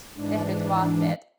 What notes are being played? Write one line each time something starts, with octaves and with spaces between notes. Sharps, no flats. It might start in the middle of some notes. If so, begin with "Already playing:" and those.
G#2 E3 D4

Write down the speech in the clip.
oh. tehdyt vaatteet.